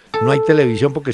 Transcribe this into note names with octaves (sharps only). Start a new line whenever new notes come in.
A4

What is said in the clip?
no hay televisión porque